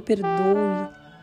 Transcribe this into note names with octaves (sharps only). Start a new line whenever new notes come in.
G4
D4